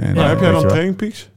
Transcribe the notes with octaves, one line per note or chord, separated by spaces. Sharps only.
B2 C#5
B4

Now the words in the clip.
En, eh, heb jij dan je wel. training peaks?